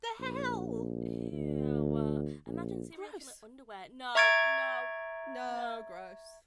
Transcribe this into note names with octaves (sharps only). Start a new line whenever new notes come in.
A#1
D2
A#1
E5 A#5 C#6 G#6 A6 D7